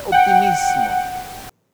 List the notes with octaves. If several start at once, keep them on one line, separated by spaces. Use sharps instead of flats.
F#5 G5